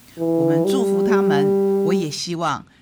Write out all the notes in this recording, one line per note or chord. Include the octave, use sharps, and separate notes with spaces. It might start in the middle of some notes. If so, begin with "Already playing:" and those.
E3
G3
G3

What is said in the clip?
我们祝福他们。我也希望。